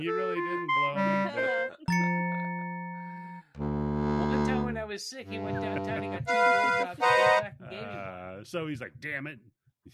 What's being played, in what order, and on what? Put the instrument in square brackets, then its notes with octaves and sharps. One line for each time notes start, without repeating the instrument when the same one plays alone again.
[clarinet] A4
F4
C6
G3
C5
[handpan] F3 [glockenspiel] A#5 A6 C#7
[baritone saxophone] D2
[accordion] G2
B4 F5
B4 C5 D#5 F#5 A#5